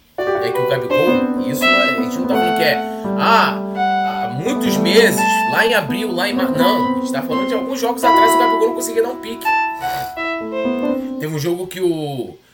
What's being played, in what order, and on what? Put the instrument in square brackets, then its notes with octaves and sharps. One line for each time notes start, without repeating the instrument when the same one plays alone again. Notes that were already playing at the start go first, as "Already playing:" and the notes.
[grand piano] F#4 [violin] D5
[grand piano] G4
F#4
[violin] B4
[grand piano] D4 [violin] C5
[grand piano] B3
C4
C4
[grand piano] C4 [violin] E5
[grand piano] B3
C4
B3
[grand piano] A3 [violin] F#5
[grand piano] G3
[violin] F#5
[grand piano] B3
A3
G3
A3
[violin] A5
[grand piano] B3
B3
C4
C4
[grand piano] B3 [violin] B5
[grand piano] C4
[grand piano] C4 [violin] C6
[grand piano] E4 [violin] B5
[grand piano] F#4
E4
[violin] A5
F#5
[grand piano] E4 [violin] E5
[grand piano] A3
[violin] C5
[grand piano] B3
D4
C4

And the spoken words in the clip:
né, que o Gabigol, e isso não é, a gente não tá falando que é, ah, há muitos meses, lá em abril, lá em. Não, a gente tá falando de alguns jogos atrás o Gabigol não conseguia dar um pique. Teve um jogo que o.